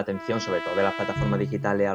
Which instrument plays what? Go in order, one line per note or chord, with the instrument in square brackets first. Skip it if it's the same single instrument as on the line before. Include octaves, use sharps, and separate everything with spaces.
[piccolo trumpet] E4
[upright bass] C#3 F4